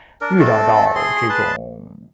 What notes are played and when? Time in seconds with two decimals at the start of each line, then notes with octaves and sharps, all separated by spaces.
0.21 D4 A#4
0.39 A3 C4 A4
0.95 G#4 C6
1.30 B4 A5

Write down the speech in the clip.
预料到这种